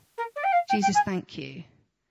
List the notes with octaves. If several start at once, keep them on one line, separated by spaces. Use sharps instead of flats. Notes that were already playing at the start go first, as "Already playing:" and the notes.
A#4
D5
G5
F5
G5
G5
G#5